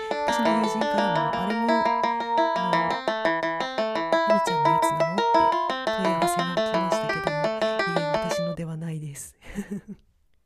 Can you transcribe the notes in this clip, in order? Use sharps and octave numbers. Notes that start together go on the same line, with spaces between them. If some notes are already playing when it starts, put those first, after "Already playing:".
Already playing: A4
D4
A#3
E3
A4
D4
A#3
E3
A#3
A#4
E4
A#3
A#3
A#4
E4
A#3
E3
C4
A3
E3
E3
C4
A3
E3
E4
E5
A#4
E4
E4
E5
A#4
E4
F4
C4
A3
E3
F4
C4
A3
E3
A3
G4
D4
A3
A3
G4
D4
A3
D5